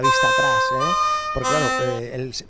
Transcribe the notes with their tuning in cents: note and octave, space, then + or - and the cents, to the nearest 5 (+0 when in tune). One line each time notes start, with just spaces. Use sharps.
C5 +0
D#5 -35
C4 -20